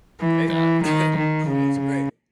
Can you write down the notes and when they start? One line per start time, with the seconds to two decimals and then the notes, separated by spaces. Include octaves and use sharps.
0.20 E3
0.52 E3
0.84 D#3
1.16 D#3
1.48 C#3
1.79 C#3